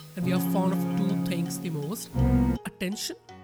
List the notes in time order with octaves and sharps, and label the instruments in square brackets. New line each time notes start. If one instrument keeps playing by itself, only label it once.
[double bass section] C#3 F3
C2 F3 A#3 B3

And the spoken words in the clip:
and we are fond of two things the most attention